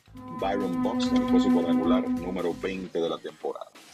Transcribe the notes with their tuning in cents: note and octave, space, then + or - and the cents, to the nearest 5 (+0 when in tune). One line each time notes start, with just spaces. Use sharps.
B3 +45